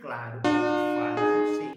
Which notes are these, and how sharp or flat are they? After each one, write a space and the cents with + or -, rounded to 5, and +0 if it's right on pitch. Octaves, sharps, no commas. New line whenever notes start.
D4 +35 F4 +45
D#4 -25 G#4 +5